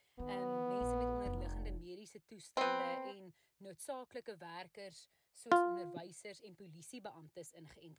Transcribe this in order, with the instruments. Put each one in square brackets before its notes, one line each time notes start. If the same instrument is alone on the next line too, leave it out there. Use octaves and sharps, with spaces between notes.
[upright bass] D#3 [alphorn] B3
[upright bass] A#1
F1
[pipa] B3 C4
[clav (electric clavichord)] F4